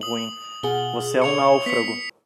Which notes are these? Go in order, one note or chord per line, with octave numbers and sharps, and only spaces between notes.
D#6 F#7
B2 F4 G#4 F#5 G7
E4 C5 C#5 C#7 F7
B3 B6 C#7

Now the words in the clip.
ruim. Você é um náufrago